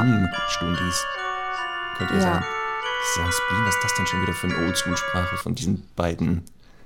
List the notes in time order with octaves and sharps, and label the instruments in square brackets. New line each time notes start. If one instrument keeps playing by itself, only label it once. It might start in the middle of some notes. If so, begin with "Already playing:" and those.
Already playing: [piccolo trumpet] F5 [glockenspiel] F6 A6 F7
[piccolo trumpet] D5 [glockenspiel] B5 D6 G#6 D7 F#7
[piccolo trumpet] C#5 [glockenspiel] C#6 F#6 A6 F7
[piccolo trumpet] F#4 [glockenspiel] D6 F#6 C#7
[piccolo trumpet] F4 [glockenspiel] B5 F#6 A6 F7
[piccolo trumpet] F#4 [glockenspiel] F6 B6 F7
[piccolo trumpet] A4 [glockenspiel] D6 F#6 C#7
[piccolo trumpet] B4 [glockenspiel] C#6 G#6 D7 F#7
[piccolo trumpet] B4 [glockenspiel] B5 D6 F6
[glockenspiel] F#6 C#7 F7
F#6 A6 C#7 F7
[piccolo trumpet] C#5 [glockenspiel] F6 G#6 B6 D7
[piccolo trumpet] C#5 [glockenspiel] B5 D6 F6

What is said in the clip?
jungen Stundis. Könnt ihr sagen. Sie sagen Spleen, was ist das denn schon wieder für eine Oldschool-Sprache von diesen beiden